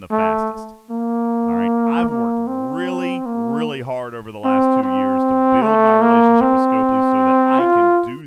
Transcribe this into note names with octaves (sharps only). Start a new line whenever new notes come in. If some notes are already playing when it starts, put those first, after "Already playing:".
A3
A#3
A#3
C4
A#3
C4
C4
A3
A#3
C4
F4